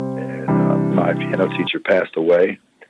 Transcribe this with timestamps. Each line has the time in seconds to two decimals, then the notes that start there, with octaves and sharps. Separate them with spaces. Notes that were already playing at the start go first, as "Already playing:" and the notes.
Already playing: C3 G3 C4
0.48 C3 E3 G3 D4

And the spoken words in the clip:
and uh, my piano teacher passed away.